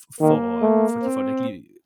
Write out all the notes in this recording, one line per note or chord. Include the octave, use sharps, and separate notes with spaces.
D#3 A#3
A3
C4